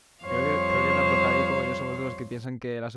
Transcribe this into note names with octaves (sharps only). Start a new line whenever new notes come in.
F2 G3 C5 C#5 F5 C#6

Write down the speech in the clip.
creo, que, creo que tanto Javi como yo somos de los que piensan que las